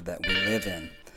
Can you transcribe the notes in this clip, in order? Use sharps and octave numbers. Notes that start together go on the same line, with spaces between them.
D5
A#4
D5